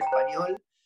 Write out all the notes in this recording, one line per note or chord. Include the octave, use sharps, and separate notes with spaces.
G5
A#5
C5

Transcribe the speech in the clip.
español,